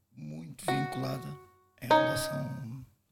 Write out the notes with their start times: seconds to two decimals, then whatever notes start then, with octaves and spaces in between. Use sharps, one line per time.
0.68 F#4
1.91 C#4 D#4 C#5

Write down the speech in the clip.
muito vinculada em relação